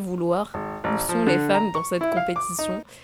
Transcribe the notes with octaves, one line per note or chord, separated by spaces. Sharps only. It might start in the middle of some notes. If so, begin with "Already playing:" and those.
G#1
A1
F3
D3
A#5
C#6
E4
F5
D6
D#4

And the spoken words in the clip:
vouloir. Où sont les femmes dans cette compétition?